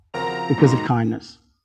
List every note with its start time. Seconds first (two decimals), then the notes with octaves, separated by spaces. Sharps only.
0.14 C#3 F3 C4 F#4 A#4 A#5
0.58 G#2 D#3 F#3 A#3